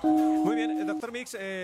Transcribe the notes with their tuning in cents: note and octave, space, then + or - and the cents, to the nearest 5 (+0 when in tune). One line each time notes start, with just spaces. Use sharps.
D#4 +0 F#5 +0